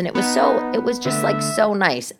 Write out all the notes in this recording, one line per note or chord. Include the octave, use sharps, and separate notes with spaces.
B3 D#4
D3 A3 E5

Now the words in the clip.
And it was so, it was just like so nice.